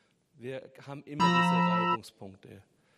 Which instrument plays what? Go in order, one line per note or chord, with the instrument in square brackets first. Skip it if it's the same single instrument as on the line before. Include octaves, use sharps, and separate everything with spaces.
[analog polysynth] F3 A#5 B5 E6